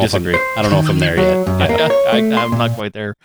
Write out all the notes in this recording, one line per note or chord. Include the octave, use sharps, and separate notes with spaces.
C5
D#3
F#3
F#2
A#3
C#5
A3
C6
A#2